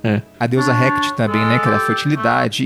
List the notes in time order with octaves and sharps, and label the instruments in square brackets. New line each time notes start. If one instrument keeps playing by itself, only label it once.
[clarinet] D4 [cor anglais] C#5
[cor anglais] G#3 [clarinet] A4
[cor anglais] G4
A3